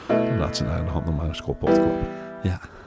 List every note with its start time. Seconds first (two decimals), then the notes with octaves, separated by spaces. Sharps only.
0.09 B2 A3 E4
1.67 E3 G3 B3 E4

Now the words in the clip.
Dan laat ze daar de handen maar eens kapot klappen. Ja,